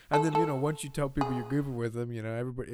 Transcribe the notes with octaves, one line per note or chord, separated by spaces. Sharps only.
A4
A4
G#4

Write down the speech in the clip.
And then you know, once you tell people you're goofing with them, you know, everybody,